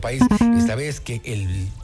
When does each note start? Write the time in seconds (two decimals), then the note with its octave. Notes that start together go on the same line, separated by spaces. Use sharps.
0.21 B3
0.31 G#3
0.41 A#3